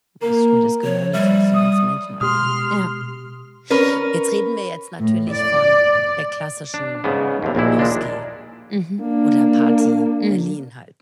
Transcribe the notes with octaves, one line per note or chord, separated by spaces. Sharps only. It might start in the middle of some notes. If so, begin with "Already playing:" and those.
A#3 A#4
F3 C#5
G3 E5
D#6
B2 G#3 G4 C6 D#6 F6
C#4 A#4 B4
A2
D5
D4
G#2 C#3 B3
D#2 C3
A#1 D#2 A#2 E4
A#2 G#3 D4
A#3 D4